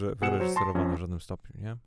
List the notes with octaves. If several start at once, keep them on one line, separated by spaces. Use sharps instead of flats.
B2 G#4 F#5 C#7 E7
F#3 C5
A5 C6 A#6
F2 F3 C#4